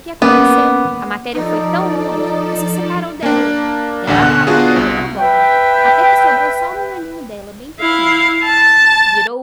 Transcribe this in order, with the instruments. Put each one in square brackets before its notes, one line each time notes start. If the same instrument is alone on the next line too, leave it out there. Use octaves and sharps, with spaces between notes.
[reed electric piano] A#3 C#4 D6 [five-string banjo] B3
[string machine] F3 A4 D5 [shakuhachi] D#4
[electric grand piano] A#3 D4
A1 D2 D3 F#5 G#5
B2 D3 F#6
B3 D4 F4 F#4 G#4
C2
[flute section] B4 E5 G5
[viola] E4 F5
A5